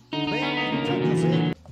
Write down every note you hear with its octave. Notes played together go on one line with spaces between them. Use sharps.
D3 D#4
D#4
B3
D#4
C#3 A#3
D3
A#2 F#3
A#2 E3
A#2
E3
D3 F#3